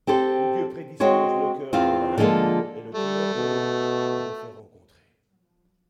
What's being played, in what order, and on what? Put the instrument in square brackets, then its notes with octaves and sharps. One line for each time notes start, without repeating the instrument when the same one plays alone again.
[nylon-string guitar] C4 G4 A4 C5
G#3 C4 F#4 C5 C#5
E2 C4 F4 F5
D3 F3 G#3 A#3 F4 A4
[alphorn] G3 [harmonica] A3
[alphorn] B2